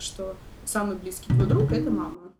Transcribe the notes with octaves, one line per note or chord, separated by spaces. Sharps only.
B2
G#3
A#2
C#3
D#4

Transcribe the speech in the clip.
что самый близкий твой друг— это мама.